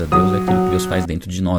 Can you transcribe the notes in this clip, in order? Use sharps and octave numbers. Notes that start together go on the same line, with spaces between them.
F#3 D#6
F#3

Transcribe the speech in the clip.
a Deus, é aquilo que Deus faz dentro de nós.